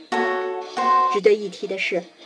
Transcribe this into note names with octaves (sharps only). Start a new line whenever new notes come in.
F#4 A4 C#5
F#4 C5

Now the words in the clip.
值得一提的是，